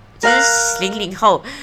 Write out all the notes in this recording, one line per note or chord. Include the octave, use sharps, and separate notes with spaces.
A#4 F5 F#6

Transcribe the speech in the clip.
其实零零后，